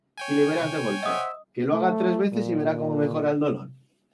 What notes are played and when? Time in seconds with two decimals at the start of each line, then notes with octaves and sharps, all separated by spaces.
0.17 C#5 G5 G#5
1.03 C5 D#5 E5 F#5 D#6
1.72 A3
2.33 A#2